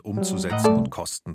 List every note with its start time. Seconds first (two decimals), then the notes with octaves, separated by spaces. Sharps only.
0.17 F#3 G3
0.50 E2 A2 D#5 F#5 A#5
0.64 A3 A4 D5
0.77 C2